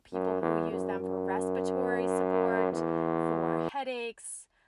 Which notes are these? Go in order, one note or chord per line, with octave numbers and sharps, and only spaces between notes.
F#2
E2
F#2
F#2
E2